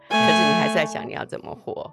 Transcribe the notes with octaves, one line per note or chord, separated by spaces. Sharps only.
A3 G#5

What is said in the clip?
可是你还是在想你要怎么活。